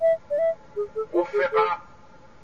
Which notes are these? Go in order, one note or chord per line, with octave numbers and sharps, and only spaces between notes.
E5
D5
E5
G#4
A4
F4
G#4
A4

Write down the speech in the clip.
وفق